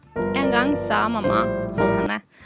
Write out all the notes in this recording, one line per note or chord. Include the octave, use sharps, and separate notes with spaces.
G1 G2 F3 A#4
A#4 D5
G1 G2 F3
A#1 A2 G3 C5
A#1 A2 G3 A#4